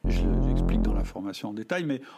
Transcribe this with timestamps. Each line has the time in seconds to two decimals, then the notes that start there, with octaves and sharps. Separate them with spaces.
0.04 F1